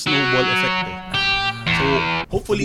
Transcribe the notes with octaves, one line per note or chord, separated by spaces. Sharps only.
F#3
G4
E2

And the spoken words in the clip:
snowball effect eh. so, hopefully,